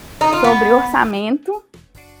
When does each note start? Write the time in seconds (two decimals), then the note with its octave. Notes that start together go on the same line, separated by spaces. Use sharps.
0.21 D#4
0.33 F4
0.44 B3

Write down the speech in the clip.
sobre orçamento